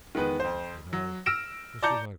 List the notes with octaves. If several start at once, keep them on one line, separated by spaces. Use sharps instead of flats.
D#3 G#3 B3 B4
F2 C5
F#3
E6 F6 A#6 D7 E7
D5 A5 A#5 D6 G6 C#7